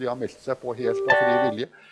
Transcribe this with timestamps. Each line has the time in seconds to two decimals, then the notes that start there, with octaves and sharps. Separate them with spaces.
0.77 G4
1.10 F#4 G4 D5 A5